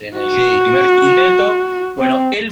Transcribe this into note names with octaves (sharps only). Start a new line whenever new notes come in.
F#4
C4